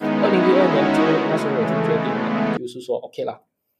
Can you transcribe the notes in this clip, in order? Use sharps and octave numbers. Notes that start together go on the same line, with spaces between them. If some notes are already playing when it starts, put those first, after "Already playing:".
Already playing: D#3 G#3 B3 C#4 D#4 E4
D#4 F#4
C#3 E3 G#3 A3
B3